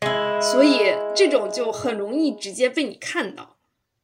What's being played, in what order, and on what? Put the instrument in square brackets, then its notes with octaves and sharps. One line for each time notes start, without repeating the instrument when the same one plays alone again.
[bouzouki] G#3 E4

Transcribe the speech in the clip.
所以这种就很容易直接被你看到，